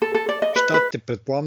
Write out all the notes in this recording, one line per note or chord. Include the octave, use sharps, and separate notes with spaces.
A4
A4
D5
D#5
B4
B4